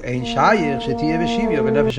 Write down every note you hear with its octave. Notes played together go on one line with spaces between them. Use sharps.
A#3
A#3
A3